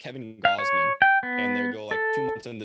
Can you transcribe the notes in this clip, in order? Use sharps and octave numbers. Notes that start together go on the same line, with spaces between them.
F5
C#5
G5
B3
A4